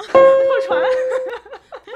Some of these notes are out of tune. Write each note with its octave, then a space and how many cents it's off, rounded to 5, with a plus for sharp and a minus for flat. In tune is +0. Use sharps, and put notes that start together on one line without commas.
C5 +40
C5 -30